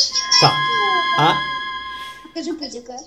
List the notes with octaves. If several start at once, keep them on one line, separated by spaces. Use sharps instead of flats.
C6 G#6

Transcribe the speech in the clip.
Так, а? Скажи.